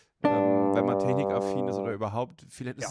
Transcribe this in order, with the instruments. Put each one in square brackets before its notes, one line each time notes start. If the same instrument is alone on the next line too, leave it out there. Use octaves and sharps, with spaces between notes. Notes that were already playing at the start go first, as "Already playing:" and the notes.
[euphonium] G2 [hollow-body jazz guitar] D4